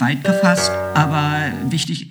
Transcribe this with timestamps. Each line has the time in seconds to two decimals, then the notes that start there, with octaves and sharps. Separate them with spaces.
0.25 G3
0.57 F#2